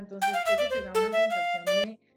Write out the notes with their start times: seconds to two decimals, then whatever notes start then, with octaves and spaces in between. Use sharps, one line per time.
0.22 G5
0.34 F5
0.46 E5
0.58 D5
0.70 C5
0.95 A4
1.12 E5
1.30 F5
1.67 D5